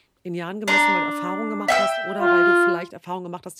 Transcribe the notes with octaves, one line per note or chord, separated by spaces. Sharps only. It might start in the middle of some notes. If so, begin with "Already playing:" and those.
D4 A#5 C6
E5 G5 E6
F4